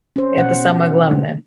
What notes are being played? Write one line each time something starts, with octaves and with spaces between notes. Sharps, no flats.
C#4 C5
B2 C#4 F#5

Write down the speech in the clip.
Это самое главное.